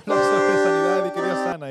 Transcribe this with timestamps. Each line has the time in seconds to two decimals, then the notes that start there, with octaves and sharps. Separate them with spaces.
0.09 D4 G4 C5
1.15 C4 D#4 G4 D5